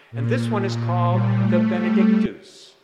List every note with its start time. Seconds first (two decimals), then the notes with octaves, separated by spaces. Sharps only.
0.11 A#2
0.75 A#2
1.08 G3
1.39 A3
1.72 G3